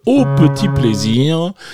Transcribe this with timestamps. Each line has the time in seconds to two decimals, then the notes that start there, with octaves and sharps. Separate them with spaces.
0.16 C#3
0.57 C#3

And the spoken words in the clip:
Au Petit Plaisir